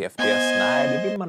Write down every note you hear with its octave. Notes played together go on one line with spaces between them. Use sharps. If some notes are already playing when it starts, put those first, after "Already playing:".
B3 C5 D#5 G#5